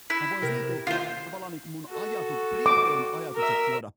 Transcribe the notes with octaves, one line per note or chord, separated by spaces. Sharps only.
E4
C3 G4 A#4
D#2 D#3 E4 F4 C5
F#4 A4
D6
A#4 E5